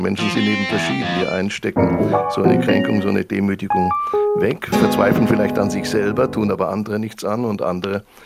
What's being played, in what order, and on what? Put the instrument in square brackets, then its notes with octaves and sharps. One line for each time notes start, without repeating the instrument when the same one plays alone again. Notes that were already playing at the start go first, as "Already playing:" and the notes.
[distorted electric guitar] F3
C4
E2
G4
F2
D5
[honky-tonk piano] A1 F2 A#4 D5 C#7
A2 D#3 F#3 G3
B4 D5 F#5 G#5 C#6 D6
B2 F3 C4 F#4 G4
F#3 B3 C#4 A#6 F7
[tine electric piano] G#5
D6
G#4
[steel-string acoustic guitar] D2 G2 G#3 B3 G#5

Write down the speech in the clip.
Menschen sind eben verschieden. Die einen stecken so eine Kränkung, so eine Demütigung weg, verzweifeln vielleicht an sich selber, tun aber andere nichts an und andere.